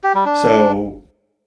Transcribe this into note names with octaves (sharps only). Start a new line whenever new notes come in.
G4
G3
D4